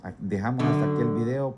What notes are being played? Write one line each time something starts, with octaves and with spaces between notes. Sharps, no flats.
F#2 D3